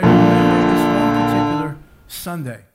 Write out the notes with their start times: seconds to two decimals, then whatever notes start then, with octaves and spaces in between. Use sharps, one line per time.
0.03 A#1 A#2 D3